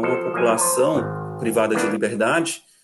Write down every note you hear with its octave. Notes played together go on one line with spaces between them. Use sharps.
F3 A4
F3 F#3 A#3 D#5 G#5
C5 A5 A#5
G#1
E3 A#3 B3 D4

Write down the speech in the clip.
uma população privada de liberdade